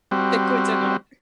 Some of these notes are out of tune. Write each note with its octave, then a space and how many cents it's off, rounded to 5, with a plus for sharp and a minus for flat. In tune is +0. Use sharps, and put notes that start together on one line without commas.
G3 +0 C4 +0 F#4 +0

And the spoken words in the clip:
¿no? mira,